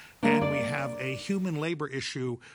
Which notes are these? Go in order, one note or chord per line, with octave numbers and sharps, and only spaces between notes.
G#3 A#3 D4
D4 D5